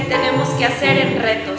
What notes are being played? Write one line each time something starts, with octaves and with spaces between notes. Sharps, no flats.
A4 C5 D5 G#5 A5 B5
F3 G3